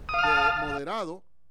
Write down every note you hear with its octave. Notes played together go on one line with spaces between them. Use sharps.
F5 A5 D#6 F6